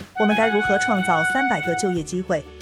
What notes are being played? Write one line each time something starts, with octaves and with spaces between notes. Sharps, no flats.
F#5
G#5
F#5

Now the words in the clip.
我们该如何创造三百个就业机会？